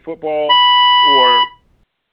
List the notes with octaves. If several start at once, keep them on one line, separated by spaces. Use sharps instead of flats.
B5